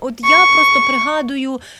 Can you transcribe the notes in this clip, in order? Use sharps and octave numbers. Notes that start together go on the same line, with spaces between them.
C#6